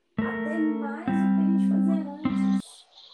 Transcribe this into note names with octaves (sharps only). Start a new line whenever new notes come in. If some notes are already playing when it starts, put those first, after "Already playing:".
A3 A#4
G3 C4
G3 C4